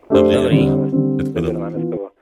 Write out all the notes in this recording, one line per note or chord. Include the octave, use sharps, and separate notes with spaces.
A3 D4 G4 C5
D3 G3 C4
D3 G3 C4
E3 B3 F4
E3 B3 F4